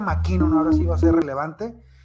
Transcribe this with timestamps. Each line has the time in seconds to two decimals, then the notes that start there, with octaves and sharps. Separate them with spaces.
0.10 E2
0.40 D#4
0.72 E2
1.03 E4